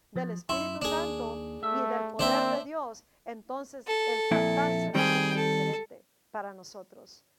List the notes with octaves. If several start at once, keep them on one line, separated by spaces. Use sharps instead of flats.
F3
F#2 E4 C6
D#2 D4 G#4
A3 E5
D#3 A#3 C4 D4 C5 E5
A4
F2 A#2 E4
D#3 G3 C4 G#4 G5
A4